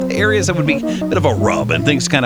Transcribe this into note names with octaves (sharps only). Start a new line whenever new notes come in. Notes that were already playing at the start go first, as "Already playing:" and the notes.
Already playing: F#3 C4 C5
G2
D3
C5
A#3 C#4 C#5
D#4 D#5
F#3
D#4 D#5
G2
G#3 E4 E5
A#2
E4 E5
F3